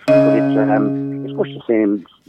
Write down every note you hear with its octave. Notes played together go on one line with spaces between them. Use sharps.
C#3 D#5